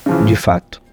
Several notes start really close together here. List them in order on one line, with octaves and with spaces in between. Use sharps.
C#3 F3 E3